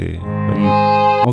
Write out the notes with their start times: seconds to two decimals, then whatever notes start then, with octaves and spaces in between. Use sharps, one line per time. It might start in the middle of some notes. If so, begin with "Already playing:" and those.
0.17 G#2 D#3 G#3 C4
0.61 G#4 C5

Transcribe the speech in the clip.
et. ouais. Mm. En